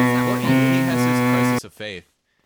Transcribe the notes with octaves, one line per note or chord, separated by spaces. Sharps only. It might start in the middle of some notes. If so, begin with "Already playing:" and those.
Already playing: B2
C3
B2